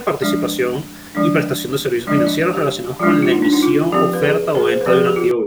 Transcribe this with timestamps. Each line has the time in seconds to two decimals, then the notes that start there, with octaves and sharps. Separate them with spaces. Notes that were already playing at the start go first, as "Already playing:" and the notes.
0.22 F3 G#3 D4
1.15 F3 G#3 D4
2.07 F3 G#3 D4 D#5
2.17 D5
2.27 D#5
2.53 G4
3.00 F3 G#3 D4 F4
3.22 F4
3.31 D#4
3.42 D4
3.53 D#4
3.62 F4
3.92 F3 C4 G4
4.13 B4
4.24 G#4
4.55 G#4
4.70 C5
4.81 B4
4.86 F3 C4
4.93 G#4
5.04 G4
5.16 F4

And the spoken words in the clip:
participación y prestación de servicios financieros relacionados con la emisión, oferta o venta de un activo